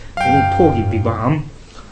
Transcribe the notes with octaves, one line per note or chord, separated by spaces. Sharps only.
F#2 F5 G5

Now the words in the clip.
tēnī tōgi bīgwa ām,